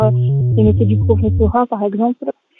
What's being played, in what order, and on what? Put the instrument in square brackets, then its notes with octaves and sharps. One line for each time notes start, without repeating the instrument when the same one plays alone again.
[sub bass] B2
C#3
B2
A2
F#2
G#2
F#2
F#2
E2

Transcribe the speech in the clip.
euh, les métiers du professorat, par exemple.